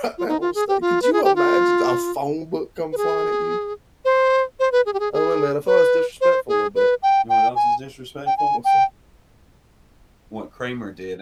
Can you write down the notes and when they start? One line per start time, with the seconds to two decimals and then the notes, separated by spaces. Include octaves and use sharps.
0.18 F4
0.28 D#4
0.41 F4
0.55 G#4
0.68 G4
0.81 F4
1.02 B4
1.13 G#4
1.24 G4
1.36 F4
2.92 B4
2.97 G#4
4.05 C5
4.60 C5
4.72 B4
4.86 G#4
4.94 G4
5.00 G#4
5.13 G#4
5.67 B4
6.21 C5
6.48 G#4
6.76 B4
7.03 G5
7.29 G5
7.55 G#5
8.26 G5
8.38 G#5
8.65 G5